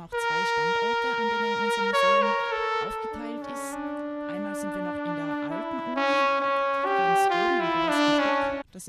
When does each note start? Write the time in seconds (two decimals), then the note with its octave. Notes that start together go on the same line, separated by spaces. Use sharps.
0.14 A#4
1.93 C#5
2.22 A#4
2.52 A4
3.12 D4
3.42 C#4
3.72 D4
5.50 E4
5.96 C#4
6.41 C#4
6.86 G4
7.30 F4
7.60 E4
7.89 D4
8.19 C#4